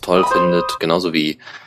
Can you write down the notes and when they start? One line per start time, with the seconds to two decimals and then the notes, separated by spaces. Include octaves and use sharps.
0.15 D#6
0.23 B5
0.31 C5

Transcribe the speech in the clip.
toll findet, genauso wie